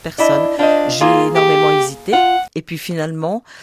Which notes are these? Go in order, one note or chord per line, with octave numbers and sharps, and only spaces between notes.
D4 E4 D#5
D4 F4 C5 D#5
A#3 F4 G#4
G4
F4 F#5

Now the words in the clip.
personnes. J'ai énormément hésité. Et puis finalement,